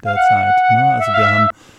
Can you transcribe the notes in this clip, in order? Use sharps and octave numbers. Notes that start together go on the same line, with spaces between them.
F5
F#5
E5
F5
E5